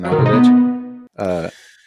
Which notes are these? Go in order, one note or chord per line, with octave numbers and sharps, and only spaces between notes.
F#3
D#3
C3
D#4
B3